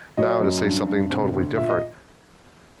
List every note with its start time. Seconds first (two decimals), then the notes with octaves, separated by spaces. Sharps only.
0.17 F#3 C#5 D#5
0.41 F#2
0.64 G2
0.87 G2
1.10 C3
1.33 D2
1.57 A#2 E5
1.69 D#5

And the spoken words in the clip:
now to say something totally different.